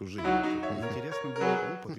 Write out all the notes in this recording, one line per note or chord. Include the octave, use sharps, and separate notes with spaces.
E4
F#3 D#4 F#4
D#4 F#4
C#5 E5
A#4 C#5
A#4 C#5
A#4
F#3 G#4 B4